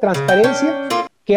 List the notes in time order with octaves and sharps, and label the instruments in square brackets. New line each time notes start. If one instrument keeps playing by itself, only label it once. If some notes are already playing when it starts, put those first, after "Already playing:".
[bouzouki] C#3
G5
C#4 D4 G5
A#3 F4 A4